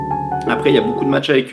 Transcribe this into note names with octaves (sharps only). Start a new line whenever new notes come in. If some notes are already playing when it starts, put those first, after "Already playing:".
Already playing: D2 C#3 F#3 A5
G#5
F#5
A4
G#4
F#4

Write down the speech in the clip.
Après, il y a beaucoup de matchs avec.